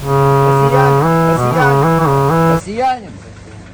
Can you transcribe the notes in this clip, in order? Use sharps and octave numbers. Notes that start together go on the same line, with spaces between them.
C#3
C#3
E3
B2
E3
C#3
E3
E3
C#3
E3